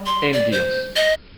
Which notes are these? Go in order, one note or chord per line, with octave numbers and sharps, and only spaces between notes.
C6
D5
C5
D#5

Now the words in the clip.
en Dios.